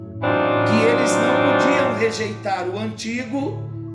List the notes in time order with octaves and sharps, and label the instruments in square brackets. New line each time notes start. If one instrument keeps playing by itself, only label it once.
[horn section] E3 F#3 C4 D4 D#4 F4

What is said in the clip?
que eles não podiam rejeitar o antigo